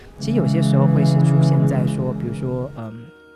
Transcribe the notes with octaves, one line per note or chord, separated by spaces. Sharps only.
C#3 E3 G#3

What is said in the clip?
其实有些时候会是出现在说，比如说，嗯。